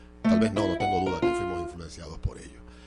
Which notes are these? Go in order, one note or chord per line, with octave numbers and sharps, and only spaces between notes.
A3
E4
F#5
A#4
F4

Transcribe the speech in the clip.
tal vez no, no tengo duda que fuimos influenciados por ellos.